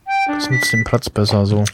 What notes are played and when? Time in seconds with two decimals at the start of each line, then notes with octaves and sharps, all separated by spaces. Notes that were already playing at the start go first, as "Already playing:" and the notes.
0.07 G5
0.28 D4
0.51 B6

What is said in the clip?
Das nutzt den Platz besser so.